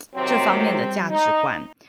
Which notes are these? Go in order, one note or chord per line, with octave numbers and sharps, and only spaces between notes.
C3 D#3 F#3 C4
C4
D#4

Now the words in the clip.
这方面的价值观。嗯